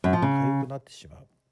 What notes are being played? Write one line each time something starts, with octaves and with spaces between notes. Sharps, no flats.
F#2
F3
C#3